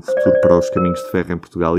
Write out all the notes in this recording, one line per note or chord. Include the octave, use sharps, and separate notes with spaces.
C5
D5
C5
D5
C5
A#4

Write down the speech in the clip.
futuro para os caminhos de ferro em Portugal.